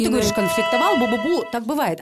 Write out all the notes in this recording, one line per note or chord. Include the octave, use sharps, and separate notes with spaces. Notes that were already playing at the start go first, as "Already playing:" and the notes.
E5 B5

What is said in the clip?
Ну, ты говоришь, конфликтовал, бу-бу-бу, так бывает.